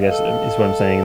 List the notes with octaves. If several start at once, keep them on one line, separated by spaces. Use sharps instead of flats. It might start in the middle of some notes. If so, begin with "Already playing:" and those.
Already playing: D#5 F5
A4